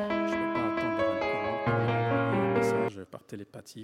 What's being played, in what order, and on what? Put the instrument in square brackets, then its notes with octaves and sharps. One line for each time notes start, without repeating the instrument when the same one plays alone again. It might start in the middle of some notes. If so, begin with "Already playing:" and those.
Already playing: [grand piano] G#3
E4
E4
E4
E4
C#5
G#4
C#5
A#2
A#3
C#4
G3
A#3